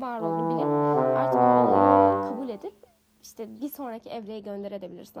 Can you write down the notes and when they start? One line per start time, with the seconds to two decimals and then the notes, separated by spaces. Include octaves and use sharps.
0.21 E3
0.58 D3
0.95 C3
1.32 B2
1.69 G2